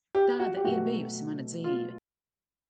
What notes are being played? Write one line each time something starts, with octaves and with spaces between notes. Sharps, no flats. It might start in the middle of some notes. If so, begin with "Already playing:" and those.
G4
F#4
G4
B2 F#3 A3 F#4
F4